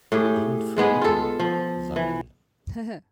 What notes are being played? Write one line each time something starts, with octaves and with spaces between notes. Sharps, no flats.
A2 G4 G#4
G#2 G#3 B3 G#4
F4 A4
F3
E3